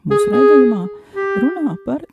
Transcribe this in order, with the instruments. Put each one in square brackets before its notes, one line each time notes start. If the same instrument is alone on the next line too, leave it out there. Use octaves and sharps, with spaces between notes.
[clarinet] G#4
G#4
G4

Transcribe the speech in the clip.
mūsu raidījumā, runā par